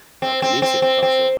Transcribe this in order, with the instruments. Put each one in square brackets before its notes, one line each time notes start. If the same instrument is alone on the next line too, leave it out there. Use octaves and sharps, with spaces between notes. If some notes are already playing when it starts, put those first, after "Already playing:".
[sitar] C4
C4
C4
C4
C4